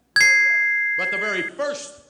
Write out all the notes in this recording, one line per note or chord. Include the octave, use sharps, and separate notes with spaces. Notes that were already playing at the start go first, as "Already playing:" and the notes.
G#6 C7